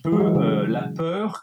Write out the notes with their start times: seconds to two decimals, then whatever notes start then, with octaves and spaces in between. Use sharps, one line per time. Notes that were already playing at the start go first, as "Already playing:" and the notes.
0.05 E3
0.12 G#3
0.20 F#3
0.27 E3
0.35 C#3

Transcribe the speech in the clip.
peu la peur